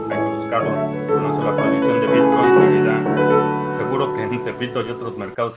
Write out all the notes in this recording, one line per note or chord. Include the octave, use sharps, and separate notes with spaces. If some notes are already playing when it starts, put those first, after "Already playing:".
Already playing: A2 E3 G#3 G#4 A4
A2 E3 G#3 C#5
D3 F#3 A3 C#5
E5
B4
D3 F#3 A3 A4
G#4
B4
C#3 E3 A3 C#5
B4
C#3 E3 A3 B4
G#4
G#4
F#4
D3 F#3 A3
D3 F#3 A3
B4
A4